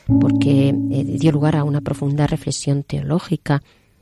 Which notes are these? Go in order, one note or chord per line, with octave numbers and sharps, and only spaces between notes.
A2 C#4 D4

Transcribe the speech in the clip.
porque eh, dio lugar a una profunda reflexión teológica,